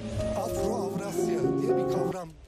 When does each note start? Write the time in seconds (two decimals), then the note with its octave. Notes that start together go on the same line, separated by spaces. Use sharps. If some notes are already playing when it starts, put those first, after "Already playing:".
Already playing: A2 G#3 D5
0.18 A2 D#5
0.37 C#5
0.44 F3
0.57 G4
0.69 G#3
0.75 G4
0.94 E3 G4
1.13 F4
1.18 A3 F#4
1.44 C#3 F#4
1.68 C4 F#4
1.94 E3 G4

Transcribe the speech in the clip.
Afro Avrasya diye bir kavram